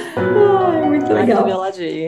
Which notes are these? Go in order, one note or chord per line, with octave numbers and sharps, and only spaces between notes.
A#2 F#3 B4
D#5
F#5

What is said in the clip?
Ai, muito legal.